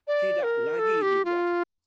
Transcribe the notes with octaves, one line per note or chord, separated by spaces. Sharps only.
D5
A#4
A4
G4
F4